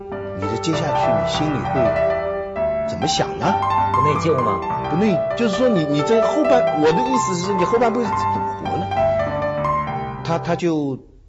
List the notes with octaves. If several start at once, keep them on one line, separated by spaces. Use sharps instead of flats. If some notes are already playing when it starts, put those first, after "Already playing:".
Already playing: G3
G2 D5
G3 A4
C2 D5
A5
G5
E3 E5
C2 G5
E2 G5
E5
D5
G3 E5
D5
G3
D2 E5
D2
G5
G3
A5
G2 G5
C6
A5
G2
C6
E3
D6
G3 C6
A5
C2
G5
C2
E5
G3 D5
D5
G3
D5
G3
A4
E5
G3 D5
E5
E3
G5
G3
A5
A5
C3 C6
C2
A5
C6
G3
G2 A5
C6
A5
G2 A5
G2 G5
G5
D2 E5
D5
D3
D5
D2
C6
C2 G5
C3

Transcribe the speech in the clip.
你的接下去你心里会怎么想呢？不内疚吗？不内，就是说你你这后半，我的意思是你后半辈子怎么活呢？他他就